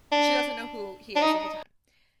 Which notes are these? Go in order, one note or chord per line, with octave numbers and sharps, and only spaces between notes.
D4
D4
D#4